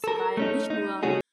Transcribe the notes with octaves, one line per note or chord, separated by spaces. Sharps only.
A4 A#4
A3 C#4 D#4
D#4
C#3 G3 A3 C#4 F#4 G#4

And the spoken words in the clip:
so rein, nicht nur,